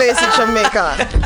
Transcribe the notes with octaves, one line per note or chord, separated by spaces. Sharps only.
A4